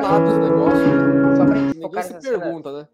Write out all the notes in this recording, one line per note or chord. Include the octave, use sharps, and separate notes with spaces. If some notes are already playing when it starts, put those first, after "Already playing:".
Already playing: C#4
E3
A3
E3
C#4
C#3
C#4
C#4
C#3